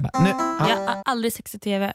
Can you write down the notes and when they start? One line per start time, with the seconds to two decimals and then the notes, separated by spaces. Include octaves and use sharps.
0.14 C4
0.39 E4
0.64 G3